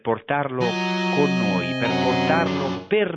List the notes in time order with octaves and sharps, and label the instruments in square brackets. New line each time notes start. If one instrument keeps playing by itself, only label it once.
[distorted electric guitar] F#3 A#5 [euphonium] F4 [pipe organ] D#5 G#5
[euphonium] C3
[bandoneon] F#2 [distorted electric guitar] F#5 A#5
[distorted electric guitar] F3 D4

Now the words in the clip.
portarlo con noi, per portarlo per